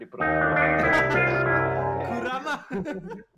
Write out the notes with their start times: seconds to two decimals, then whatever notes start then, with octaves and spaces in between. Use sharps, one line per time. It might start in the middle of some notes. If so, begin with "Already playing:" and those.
0.20 D#2 D#4
0.41 D4
0.52 D#2 D4
0.62 D#4
0.83 C2 E4
1.14 C2 F4
1.35 F4
1.46 F#2 E4
1.77 F#2
2.08 F4